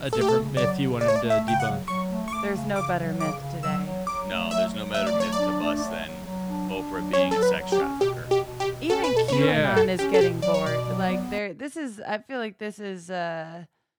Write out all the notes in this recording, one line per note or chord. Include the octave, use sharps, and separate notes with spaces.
A3 A4
G4
A4
C#3
F#3 D5
C#3
A3 D5
C#5
D5
A3
E5
C#3 G5
F#5
F#3
F#3 C#6
A3
C#6
A3 D6
C#3
C#3 D6
F#3
C#3 D6
C#3
F#3 E6
F#3
F#3 D6
A3
F#3 E5
F#3
A3 E5
D5
F#3 C#5
D5
D4
A3
F#3
F#3
F#3
D4
D4
F#3
C#4 C#5
F#3 A4
B4
F#3
G4
C#4
B2 G4
B2
G4
B2
G4
B2
C#4 A4
B4
B2
A4
C#5
C#4 B4
B2
B2 A4
C#4 G4
A4
B2 G4
F#3 D5
C#5
B2 D5
F#3
B3